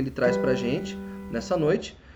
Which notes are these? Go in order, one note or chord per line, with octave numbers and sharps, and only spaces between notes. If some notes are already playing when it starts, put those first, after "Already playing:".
G3 B4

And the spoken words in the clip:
ele traz para a gente nessa noite,